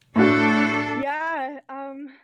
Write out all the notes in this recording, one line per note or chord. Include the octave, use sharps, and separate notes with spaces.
A2 D4 F#4 A4